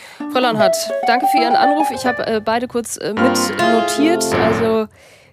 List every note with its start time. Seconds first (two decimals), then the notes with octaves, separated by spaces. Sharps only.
0.20 D4
0.42 D#4
0.60 E5
0.89 C#5
1.03 F#5
1.23 G5
1.37 E4
1.51 G5
1.63 D5
1.80 G#5
1.93 C5
2.05 D5
3.17 G2 A#3 C4 F4 F6
3.59 A2 F3 F4 G#4 E5
3.96 C3 A3
4.31 G#1 F#2 A#2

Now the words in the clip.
Frau Launhardt, danke für Ihren Anruf. Ich habe äh, beide kurz äh, mitnotiert. Also